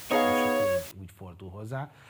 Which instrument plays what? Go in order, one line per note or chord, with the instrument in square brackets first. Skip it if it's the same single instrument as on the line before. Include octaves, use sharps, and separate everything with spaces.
[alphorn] B3 [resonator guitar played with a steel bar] D#4 G#4 F5 [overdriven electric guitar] C#5